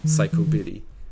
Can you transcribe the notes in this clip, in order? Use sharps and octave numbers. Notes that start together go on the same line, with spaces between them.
D#3
E3
D#3